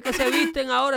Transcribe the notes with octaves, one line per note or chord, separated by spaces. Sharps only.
C4
F#4
D4
F#4
E4